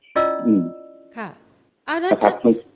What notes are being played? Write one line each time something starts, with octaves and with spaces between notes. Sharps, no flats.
C#4 E4 F4 D5 D#5 E6